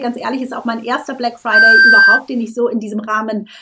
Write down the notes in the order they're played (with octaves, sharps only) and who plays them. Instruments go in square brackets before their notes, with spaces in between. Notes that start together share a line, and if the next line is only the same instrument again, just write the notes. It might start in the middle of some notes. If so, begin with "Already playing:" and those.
[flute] G6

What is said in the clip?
Ganz ehrlich, ist auch mein erster Black Friday überhaupt, den ich so in diesem Rahmen